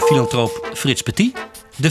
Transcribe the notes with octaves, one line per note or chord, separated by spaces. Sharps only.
A#4 A5 C6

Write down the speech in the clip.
filantroop Frits Petit, de